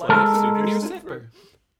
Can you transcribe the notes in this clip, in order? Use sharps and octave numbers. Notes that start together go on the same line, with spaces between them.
G#3 A4 A#4